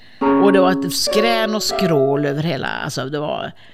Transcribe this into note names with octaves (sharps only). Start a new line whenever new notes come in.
C#4 G#4 A#5
F#4 C#5 D5
G4 E5 F5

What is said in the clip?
Och det var ett skrän och skrål över hela, alltså det var,